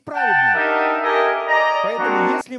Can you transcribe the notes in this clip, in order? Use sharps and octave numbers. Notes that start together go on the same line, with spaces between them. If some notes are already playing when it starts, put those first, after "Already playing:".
F#5 G5 A5
D4 D#4 G4 A#4 D#5 E5
G4 A4 A#4 D#5 E5 G#5
D5 D#5 A#5
A#3 C4 D4 F#4